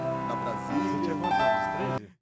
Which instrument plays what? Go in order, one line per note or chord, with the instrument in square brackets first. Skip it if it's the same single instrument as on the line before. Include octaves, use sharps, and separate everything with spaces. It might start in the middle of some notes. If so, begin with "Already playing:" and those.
Already playing: [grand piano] C2 C3 E3 G3 E5
G2 G3
A5
G5
E5 A5
C3 G3